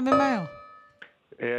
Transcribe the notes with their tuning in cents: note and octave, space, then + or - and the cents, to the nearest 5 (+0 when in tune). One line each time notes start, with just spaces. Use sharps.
D5 -10 D#6 +35